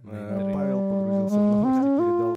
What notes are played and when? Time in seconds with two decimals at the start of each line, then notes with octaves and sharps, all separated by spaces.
0.25 G3
1.29 G#3
1.64 C4
1.82 C#4
1.99 F4